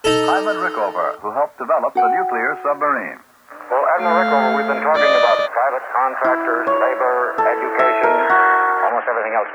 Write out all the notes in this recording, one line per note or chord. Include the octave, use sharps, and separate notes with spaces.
D#4 A4
F#4 F#5 G5
A3 F5
D5 D#5
E4
C#5
A4
E5
A#4
F#4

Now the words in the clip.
Hyman Rickover, who helped develop the nuclear submarine. Well, Admiral Rickover, we've been talking about private contractors, labor, education, almost everything else.